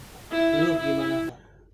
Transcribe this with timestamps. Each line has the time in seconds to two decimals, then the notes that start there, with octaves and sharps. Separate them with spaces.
0.32 E4
0.76 E4